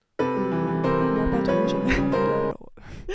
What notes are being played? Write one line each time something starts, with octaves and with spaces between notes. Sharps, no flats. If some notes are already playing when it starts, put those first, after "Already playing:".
C3 A4 B4
G3
E3
E3
C3 A#4 C5
C3
C3
G3
F3 B4 C#5
C#3
C#3
C#3
C#3 A#4 C5
G#3